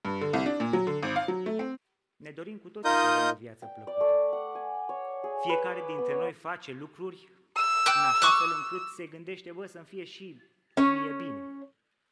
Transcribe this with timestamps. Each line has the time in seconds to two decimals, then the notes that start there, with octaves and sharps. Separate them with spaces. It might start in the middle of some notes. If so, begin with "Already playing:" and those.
0.05 G2
0.21 D3
0.33 C2
0.46 D4
0.60 A#2
0.73 F#3
0.87 D3
1.03 G#1
1.16 F5
1.28 F#3
1.46 A3
1.59 C4
2.85 D#4 F4 A#4 D#5 D#6 G6
3.62 G5
3.87 D5
4.01 A3
4.33 F#5
4.55 G#5
4.89 C#5
5.24 G#4
5.49 B4
5.66 D6
5.98 B3
6.11 C#5
7.56 E6
7.86 G5 D6 F#6
8.22 C#6 D6 F#6
10.77 C#4 C#5